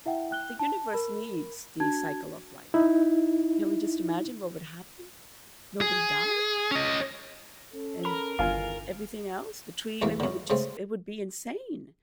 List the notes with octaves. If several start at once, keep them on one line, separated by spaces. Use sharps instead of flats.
E4 E5 F#5 G5
G5 F#6 G7
A5
A#4 B5
D4 F#4 A5 G#6
D#4 E4
G#4
C#4 D#5
C#4 A4
A#4 B5
G1 E2 D#3 F4 G#5
B1 E2 A3 A#3
F#2 D3
C#3 A3 C4